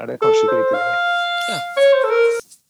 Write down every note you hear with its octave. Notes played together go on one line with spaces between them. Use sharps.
A4
C5
F5
C#5
C5
A4
A#4